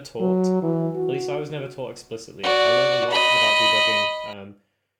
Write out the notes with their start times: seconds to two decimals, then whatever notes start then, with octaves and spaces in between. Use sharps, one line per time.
0.20 F#3
0.63 E3
0.96 F#4
2.43 F#4 D5
3.11 D#5 B5